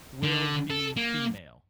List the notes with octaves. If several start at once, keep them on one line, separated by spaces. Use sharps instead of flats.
D3
A4
A#3